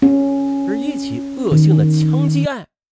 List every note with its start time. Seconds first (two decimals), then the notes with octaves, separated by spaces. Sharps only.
0.02 C#4
1.52 D#3